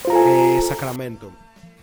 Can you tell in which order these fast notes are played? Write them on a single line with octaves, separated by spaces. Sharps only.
C5 F4 A#5 A4 G#5